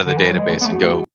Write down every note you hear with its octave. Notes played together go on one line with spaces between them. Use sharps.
D3
E3
F#3
G#3
A3 G#4
B3
A3
F#4
A3